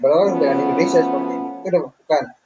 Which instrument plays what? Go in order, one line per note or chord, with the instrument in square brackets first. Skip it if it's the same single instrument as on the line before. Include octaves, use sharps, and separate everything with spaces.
[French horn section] F3 A3 B3 C#4 F#4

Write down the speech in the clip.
Padahal dengan Indonesia seperti ini itu sudah bukan